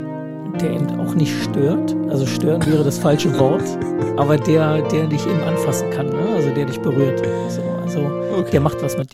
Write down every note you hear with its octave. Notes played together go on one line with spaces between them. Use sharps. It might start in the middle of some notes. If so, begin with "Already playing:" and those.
Already playing: C3 D#3 D#4
A#2 F3 D4
A2 F3 D#4
A#2 F3
C3 F3 G4
F4
D#4
F4
A2 F3 A4
A#4
C5
A2 F3 D5
A4
A#4
C5
C5
A#4
A4
A2 F3 A4
A#4
A4
A#4
A2 F3
A#4
C5
A#2 F3
D5
A#2 F3
C5
D5